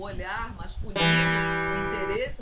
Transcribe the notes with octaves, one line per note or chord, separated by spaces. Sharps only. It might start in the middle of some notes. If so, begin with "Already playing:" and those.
E3 G3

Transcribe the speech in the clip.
olhar masculino, o interesse